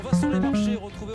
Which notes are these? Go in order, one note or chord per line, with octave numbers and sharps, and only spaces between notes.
F3
D4
F#3
C#4
G#3